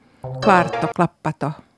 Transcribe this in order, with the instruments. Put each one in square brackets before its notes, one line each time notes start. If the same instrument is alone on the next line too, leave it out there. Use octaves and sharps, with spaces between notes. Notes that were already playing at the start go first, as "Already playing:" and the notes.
[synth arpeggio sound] C3
A2 F#4 C#5 D5 E6 G6
A#2
A#4 F5 G#5 D6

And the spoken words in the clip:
klart och klappat och